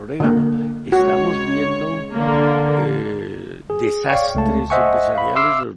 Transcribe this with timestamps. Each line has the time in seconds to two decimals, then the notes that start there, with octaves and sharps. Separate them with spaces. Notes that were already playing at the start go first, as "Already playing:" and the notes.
0.20 D3 A#3
0.92 C#2 F#4 C#5
2.14 D3 A#3
3.70 G#4
4.10 C#5 D5 F5 G5 C#6
4.35 C#2 A3 A5
4.70 C5 D#5 E5 F#5 G#5 C#6
5.15 F5 B5
5.35 E5 C6 D6 E6 F6 C7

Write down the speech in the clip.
orégano. Estamos viendo eh, desastres empresariales, los